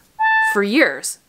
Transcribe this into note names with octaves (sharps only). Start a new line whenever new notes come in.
A5